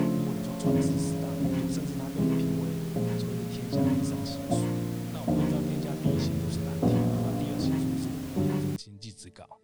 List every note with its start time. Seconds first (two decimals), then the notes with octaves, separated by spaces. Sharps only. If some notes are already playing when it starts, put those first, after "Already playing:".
Already playing: C#3 F3 A3 D4 F4
0.63 G#1 F#2 C#3 E3 G#3
1.40 C#2 C3 F3
2.18 C2 C3 E3 G#3
2.95 A#2 F3 G#3
3.72 G#1 F#2 C#3
4.49 A#2 F3 A#3 D4 F4
5.27 D#2 D3 F3 A#3 D#4
6.04 F#1 E2 C#3 E3 A3
6.82 A#1 A#2 F#3 B3
7.59 F2 C3 D#3
8.36 G2 D3 F#3